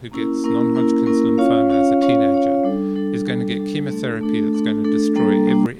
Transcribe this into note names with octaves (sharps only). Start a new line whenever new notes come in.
A#3 C#4 E4 A#4
A#3 C#4 E4 A#4
A#3 C#4 E4 A#4
A#3 C#4 E4 A#4
C#4 F4 C#5 F5
C#4 F4 C#5 F5
C#4 F4 C#5 F5
C#4 F4 C#5 F5
G3 D4 A4
G3 D4 A4
G3 D4 A4
G3 D4 A4
A3 D4 A4
A3 D4 A4
A3 D4 A4
A3 D4 A4
G3 A#3 D4 A4
G3 A#3 D4